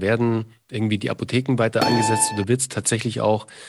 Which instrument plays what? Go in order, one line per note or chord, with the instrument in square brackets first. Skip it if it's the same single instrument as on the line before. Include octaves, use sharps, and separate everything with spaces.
[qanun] A5